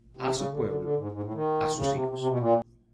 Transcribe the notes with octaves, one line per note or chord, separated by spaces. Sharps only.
C3
C#3
D3
D3
D3
G#2
G#2
A2
D#3
C#3
C3
C3
C3
B2
A#2